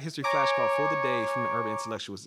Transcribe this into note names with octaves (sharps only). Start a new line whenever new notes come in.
C#5 G#5 A#5 D6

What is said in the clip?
History flashcard for the day from the Urban Intellectuals